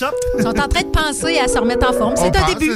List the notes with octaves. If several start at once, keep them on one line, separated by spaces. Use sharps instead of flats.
B4
C#4 E4 G4
C#4 E4 G4
C#4 E4 G4 B4
B4
A#4
B3 F#4 B4
C#5
D5
B3 F#4 E5